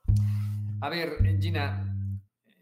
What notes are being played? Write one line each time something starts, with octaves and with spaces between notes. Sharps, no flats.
G#2
G2